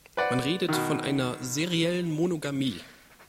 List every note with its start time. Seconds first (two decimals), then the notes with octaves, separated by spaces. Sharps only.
0.17 B4 C5 D5 F#5
0.69 B2 D#3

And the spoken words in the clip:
Man redet von einer seriellen Monogamie,